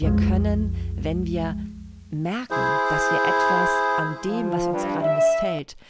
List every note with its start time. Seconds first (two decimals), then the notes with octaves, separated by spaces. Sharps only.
0.02 B1 F2 F3 G#3
2.50 E4 G#4 C5
4.27 F3
4.72 G2
5.03 E5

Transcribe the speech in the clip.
wir können, wenn wir merken, dass wir etwas an dem, was uns gerade missfällt,